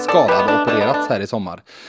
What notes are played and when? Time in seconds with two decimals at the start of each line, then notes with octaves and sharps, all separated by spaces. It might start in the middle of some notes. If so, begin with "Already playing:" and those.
Already playing: D3 B3
0.08 A4 D5
0.28 B2 A3 G4 B4
0.39 B3
0.48 D4
0.67 B2 A3 D4
0.81 B3
0.94 D4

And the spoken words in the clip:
skadad och opererats här i sommar.